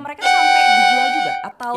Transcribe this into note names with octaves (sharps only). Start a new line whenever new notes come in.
F#5 G5